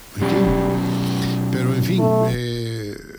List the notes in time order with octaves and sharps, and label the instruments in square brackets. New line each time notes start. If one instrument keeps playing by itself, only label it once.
[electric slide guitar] B2 F#3 C#4 G4 [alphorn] G3
[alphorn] A3